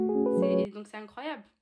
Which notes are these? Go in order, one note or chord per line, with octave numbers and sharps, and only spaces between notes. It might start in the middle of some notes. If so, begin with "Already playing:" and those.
Already playing: A3 F#4
G#4
C#4
B4
F#3
C#5